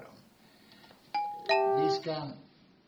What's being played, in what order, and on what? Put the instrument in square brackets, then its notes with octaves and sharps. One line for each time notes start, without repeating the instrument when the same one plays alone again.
[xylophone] G#5
[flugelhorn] G4 [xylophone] E5 A5 E7